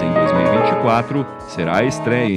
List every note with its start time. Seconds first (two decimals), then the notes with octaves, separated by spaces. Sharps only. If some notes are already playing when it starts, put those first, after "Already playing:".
Already playing: B2 G#3 D#4 C#5
0.16 D#5
0.26 C#5
0.36 B4
0.45 C#5
0.55 A4
0.61 G#4
1.51 D#3 A3 D#4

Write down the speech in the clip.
em 2024 será a estreia